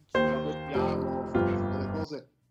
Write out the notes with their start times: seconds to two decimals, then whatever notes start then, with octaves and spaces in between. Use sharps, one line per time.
0.15 D#2 D#3 C5
0.74 F1 F2 C3 F3
1.34 G1 F2 C3 F4